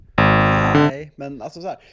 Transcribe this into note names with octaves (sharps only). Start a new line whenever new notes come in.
G#1
D3